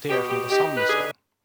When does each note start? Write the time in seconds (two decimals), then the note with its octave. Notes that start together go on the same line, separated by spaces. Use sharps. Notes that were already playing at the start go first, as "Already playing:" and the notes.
0.10 B2 G4
0.30 G4
0.49 D#4 G4
0.77 B4
0.89 D3 G#4